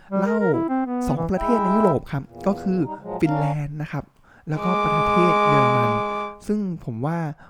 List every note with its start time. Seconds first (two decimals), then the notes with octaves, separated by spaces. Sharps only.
0.11 G3
0.26 A#4
0.40 A#4
0.53 E4
0.69 C4
0.86 B3
1.16 E3
1.35 G#3 E4 E5 G5
2.25 E2 A#2
2.83 G3 D#4
3.01 A#2 F3 F#3 G#3
3.25 C#4 D4 A#4 F5
4.58 G#3 D6